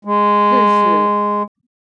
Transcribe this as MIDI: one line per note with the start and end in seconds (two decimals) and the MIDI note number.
0.05 1.43 56